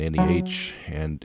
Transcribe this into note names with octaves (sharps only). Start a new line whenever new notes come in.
F#3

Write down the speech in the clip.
NEH and